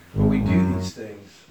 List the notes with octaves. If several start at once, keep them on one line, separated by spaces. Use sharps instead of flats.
G#1
F#2